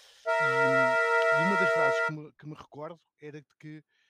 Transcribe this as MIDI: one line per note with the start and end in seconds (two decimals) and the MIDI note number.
0.27 2.08 70
0.27 2.08 76